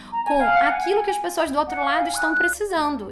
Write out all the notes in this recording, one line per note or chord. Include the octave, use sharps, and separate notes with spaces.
A#5
G#5
F5
F#5
G#5
G#5
F#5
F5
G#5
F#6
F#6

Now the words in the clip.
com aquilo que as pessoas do outro lado estão precisando.